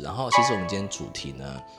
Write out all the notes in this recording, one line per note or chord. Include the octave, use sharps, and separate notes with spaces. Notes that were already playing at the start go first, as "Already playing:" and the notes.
D5 G#5 B5 C#6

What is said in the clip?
然后，其实我们今天主题呢，